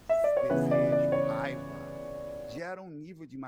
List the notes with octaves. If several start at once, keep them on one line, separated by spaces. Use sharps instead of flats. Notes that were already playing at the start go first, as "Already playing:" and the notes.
E5
D5
C#5
C#3 E3 B3 B4
D5
D5
C#5